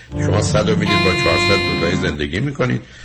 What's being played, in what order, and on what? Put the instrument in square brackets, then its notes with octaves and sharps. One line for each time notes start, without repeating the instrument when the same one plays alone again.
[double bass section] G2 D3 F3
D#2 D3 F3
[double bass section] F#2 C#3 E3 [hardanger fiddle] F4
[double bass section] G1 F#2 D3
D#2 D3 G3 C4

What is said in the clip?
شما 100 رو می‌دید با 400 دوتایی زندگی می‌کنید.